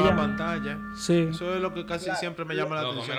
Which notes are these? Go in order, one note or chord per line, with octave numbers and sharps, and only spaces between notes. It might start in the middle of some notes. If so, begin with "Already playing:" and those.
G1 F2 G#3 D6 F6 A6